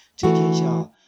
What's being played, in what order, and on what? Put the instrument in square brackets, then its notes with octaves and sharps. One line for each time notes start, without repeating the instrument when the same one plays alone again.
[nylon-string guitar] E3 A3 F#4